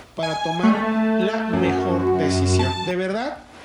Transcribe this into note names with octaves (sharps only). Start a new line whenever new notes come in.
G#5
A3
F#2
A5